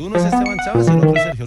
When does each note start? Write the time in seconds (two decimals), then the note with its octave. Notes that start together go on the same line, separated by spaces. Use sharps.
0.15 F3
0.32 B3
0.46 C#7
0.59 F#5
0.75 A#2
0.87 E3
1.03 D#3
1.16 E5